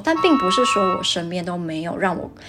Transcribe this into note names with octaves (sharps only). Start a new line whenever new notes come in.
A#5 C#6 E6